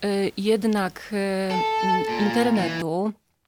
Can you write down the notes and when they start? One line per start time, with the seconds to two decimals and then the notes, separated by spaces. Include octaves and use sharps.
1.51 A4
2.09 A#2
2.57 E3